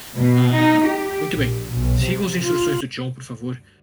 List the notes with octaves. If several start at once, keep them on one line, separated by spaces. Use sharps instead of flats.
B2
D#4
G4
A#1
B1
C3
F4